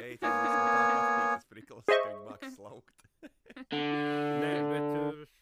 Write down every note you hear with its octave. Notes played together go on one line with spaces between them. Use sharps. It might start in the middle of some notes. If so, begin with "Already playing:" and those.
A#3 B3 C#5 G#5
G#4 C5 D#5 E5 C#6
D3